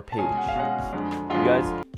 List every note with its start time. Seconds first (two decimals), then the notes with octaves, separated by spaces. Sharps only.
0.12 A5
0.18 B2 G#3 C#4 G#4 G#5
0.37 F#5
0.48 F5
0.55 B2 G#3 C#4 F#4 F#5
0.93 F2 D3 G#3
1.30 F2 D3 G#3 F4 F5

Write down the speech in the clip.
page. You guys,